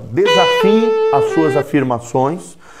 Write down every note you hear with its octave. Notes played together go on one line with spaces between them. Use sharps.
B4
A4
G4